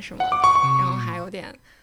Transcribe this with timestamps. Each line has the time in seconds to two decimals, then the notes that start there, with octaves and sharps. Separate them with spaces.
0.20 F#5
0.32 D6
0.44 C#6
0.55 C#6